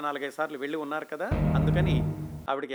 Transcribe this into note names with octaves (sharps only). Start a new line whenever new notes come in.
G1 D#2 D#3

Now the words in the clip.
నాలుగైదు సార్లు వెళ్ళి ఉన్నారు కదా అందుకని ఆవిడకి